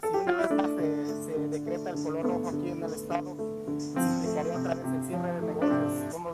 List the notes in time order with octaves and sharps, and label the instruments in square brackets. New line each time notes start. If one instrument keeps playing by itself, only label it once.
[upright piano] A4
G4
F4
E4
A3 D4
D3
A3
D3
A3
D3
A3 B3
D3
A3
D3
A3
D3
F3 C4
A3
C3
C3
F3
A3
D4
C3 C4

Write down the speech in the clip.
si una vez más se, se decreta el color rojo aquí en el estado, pues implicaría otra vez el cierre de negocios. ¿Cómo